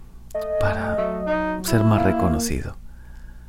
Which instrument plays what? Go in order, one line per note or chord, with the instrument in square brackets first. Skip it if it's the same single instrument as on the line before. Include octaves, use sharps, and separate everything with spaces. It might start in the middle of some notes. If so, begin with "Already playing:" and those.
[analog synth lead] A3 [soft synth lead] D#5
[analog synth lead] F#3 [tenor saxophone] A3
[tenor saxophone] D#4
E4
[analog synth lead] A#3 [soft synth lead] F5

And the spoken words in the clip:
para ser más reconocido.